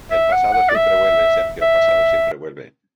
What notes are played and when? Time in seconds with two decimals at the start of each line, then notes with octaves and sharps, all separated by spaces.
0.11 E5
0.32 F#5
0.54 F#5
0.69 D5
0.75 E5
1.62 E5